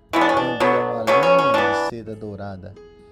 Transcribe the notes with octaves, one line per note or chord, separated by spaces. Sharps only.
E3 G#3 B3 E4
D4
C#4
D4
D3 F#3 B3
D3 F#3 B3 C#4
C#4
C#4
E3 B3 D4